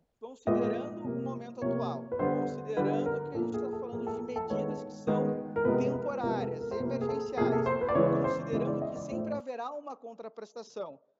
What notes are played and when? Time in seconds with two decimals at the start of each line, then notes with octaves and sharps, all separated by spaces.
0.47 A#2 F3 G#3 B3 D#5
1.04 C3 F3 A#3
1.62 C3 F3 A#3 C#5
2.12 B4
2.19 D3 G3 B3 C5
2.77 D3 G3 B3 B4
3.06 A#4
3.34 A#2 F3 A#3 A4
3.54 G#4
3.73 A4
3.92 A#2 F3 A#3 G#4
4.07 A4
4.36 A4
4.50 D#3 G#3 B3 C#5
5.07 D#3 G#3 B3
5.56 A#4
5.65 C3 F3 G#3 B3 B4
5.93 B4
6.23 C3 F3 G#3 B3 A#4
6.42 A4
6.61 A#4
6.71 C5
6.80 C3 F3 A#3 B4
7.01 G#4
7.09 A4
7.37 C3 F3 A#3 G#4
7.52 A4
7.66 C5
7.81 B4
7.89 D5
7.95 C#3 E3 G#3 B3 C#5
8.24 C5
8.53 C#3 E3 G#3 B3
8.67 D5
8.82 D#5
8.96 D5
9.10 A2 F3 A3 C5